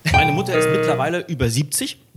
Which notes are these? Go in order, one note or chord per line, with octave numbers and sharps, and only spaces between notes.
B1 G5
D#3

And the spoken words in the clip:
Meine Mutter ist mittlerweile über 70